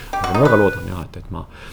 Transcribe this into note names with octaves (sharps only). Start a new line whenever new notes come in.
G4
F#4
D#4
B4